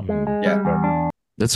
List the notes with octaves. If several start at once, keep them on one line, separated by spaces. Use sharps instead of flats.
G#3
G#3
G3
E2
D4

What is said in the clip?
Mm-hmm. Yeah. So, That's